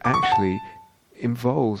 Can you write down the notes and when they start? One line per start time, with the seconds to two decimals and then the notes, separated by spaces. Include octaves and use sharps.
0.05 D6
0.14 C#6
0.23 F#5
0.32 A5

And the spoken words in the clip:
actually involves